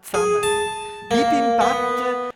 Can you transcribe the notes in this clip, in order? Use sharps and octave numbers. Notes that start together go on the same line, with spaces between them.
G#4
A5
A#3
B3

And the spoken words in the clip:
zusammen. Wie beim Betten